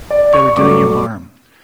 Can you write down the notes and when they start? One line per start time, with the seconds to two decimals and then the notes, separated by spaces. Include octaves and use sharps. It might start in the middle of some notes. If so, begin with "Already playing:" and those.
0.11 D5
0.33 C#6
0.57 G2 F#3 A3 D6